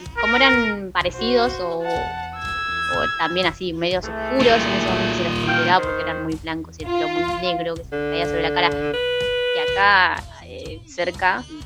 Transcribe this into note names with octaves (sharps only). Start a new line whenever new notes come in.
A#4
F#4 C5
F#5 A5
E6 G#6
E3 G#3 A3
A#2 D#3
F5 G5
D#3 C5
F4
D3
B4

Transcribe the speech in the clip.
como eran parecidos o, o también así medios oscuros, en ese momento se los consideraba porque eran muy blancos y el pelo muy negro que se les caía sobre la cara. Que acá eh, cerca